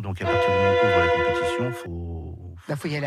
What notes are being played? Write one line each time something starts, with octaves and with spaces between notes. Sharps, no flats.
F4 B4